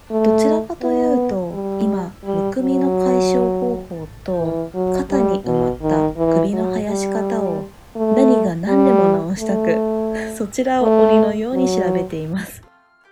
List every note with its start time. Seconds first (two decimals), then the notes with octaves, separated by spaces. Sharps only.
0.11 A3
0.81 B3
1.53 G3
2.24 G3
2.60 F#3
4.39 E3
4.75 F#3
5.10 G3
5.46 B2
5.82 D#3
6.17 E3
6.53 F#3
6.89 G3
7.96 A3
8.68 G3
9.39 A3
10.82 A3
11.54 F#3